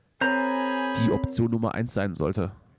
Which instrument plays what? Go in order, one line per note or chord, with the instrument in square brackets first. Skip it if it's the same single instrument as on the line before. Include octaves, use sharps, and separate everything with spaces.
[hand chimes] C4 A#4 C#5 [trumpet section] G#4 G#5 B5 [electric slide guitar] C5 A#5